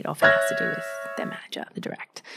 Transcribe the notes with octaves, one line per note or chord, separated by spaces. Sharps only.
C#5 E5 F6 F#6 G#6 A#6